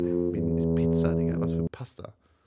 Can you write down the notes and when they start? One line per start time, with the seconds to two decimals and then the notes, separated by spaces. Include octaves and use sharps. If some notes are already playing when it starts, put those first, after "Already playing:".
Already playing: F2
0.32 E2
1.34 E2